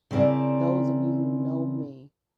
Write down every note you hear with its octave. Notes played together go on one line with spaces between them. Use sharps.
C#3 C4 E4 A#4 D5